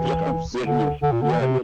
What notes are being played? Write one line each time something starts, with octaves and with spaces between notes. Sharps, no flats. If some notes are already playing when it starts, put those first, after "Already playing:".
Already playing: E3
D3
D3
A#2
D3
E3
C3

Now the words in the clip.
так кажется. Я, нет, я, я